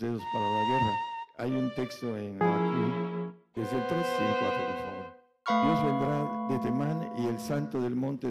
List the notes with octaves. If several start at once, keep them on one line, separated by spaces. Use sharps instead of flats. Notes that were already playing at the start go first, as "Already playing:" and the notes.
A#5
D5
F3 A#3 C#4 E4 G#4
B3 C5
A3 B4 F5 B5 C#6 F6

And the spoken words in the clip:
dedos para la guerra. Hay un texto en Abacú, desde el 3 y el 4, por favor. Dios vendrá de Temán y el santo del monte